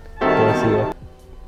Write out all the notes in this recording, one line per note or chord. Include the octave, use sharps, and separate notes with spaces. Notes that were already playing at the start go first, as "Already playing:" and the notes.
D#3 G3 C4 F#4 A4 C5 E5 A5